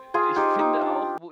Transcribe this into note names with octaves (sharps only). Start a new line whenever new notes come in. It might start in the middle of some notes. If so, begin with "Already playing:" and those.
Already playing: C4
F4 G#4
D#4 G4
D#4
D4